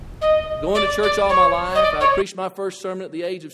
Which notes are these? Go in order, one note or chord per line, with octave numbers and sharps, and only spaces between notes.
D#5
D5
D5
C#5
D#5
D5
C#5